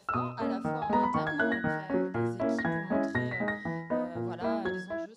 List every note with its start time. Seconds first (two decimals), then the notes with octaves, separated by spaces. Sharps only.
0.09 E6
0.14 B2 D#6
0.39 A#3 C#4
0.65 D#3
0.82 G#5
0.89 G#3 B3 A#5
1.03 B5
1.14 D#3 C#6
1.27 G#6
1.39 A#3 C#4 E4 F#6
1.52 A#6
1.64 D#3
1.90 F#3 C#4
2.14 A#2
2.40 A#3 C#4 E4
2.59 A#6
2.65 E3 G#6
2.90 G#3 C#4 E4
3.15 B2 A#6
3.31 B6
3.40 G#3 D#4
3.48 A#6
3.65 E3
3.90 B3 D#4
4.15 A#2
4.41 A#3 E4
4.65 F#3 G#6
4.90 E4